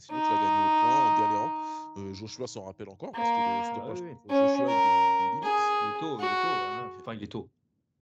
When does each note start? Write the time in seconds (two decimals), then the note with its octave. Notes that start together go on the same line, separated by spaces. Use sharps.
0.11 D#4
3.15 A#3
4.29 C#4
4.68 A#4
5.43 G#4
6.20 F#4